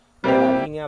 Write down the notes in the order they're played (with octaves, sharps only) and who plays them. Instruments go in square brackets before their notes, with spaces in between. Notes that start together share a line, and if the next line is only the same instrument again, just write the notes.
[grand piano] G3 A#3 E4 G4 [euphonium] C4